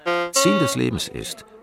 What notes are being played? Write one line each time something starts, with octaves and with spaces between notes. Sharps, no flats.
F3
C#4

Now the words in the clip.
Ziel des Lebens ist,